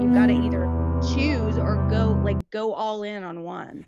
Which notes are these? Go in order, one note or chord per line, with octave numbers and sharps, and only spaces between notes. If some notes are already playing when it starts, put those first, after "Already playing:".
Already playing: E2 C3 B3
A3
G3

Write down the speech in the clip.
You've got to Yeah. either choose or go like go all in on one.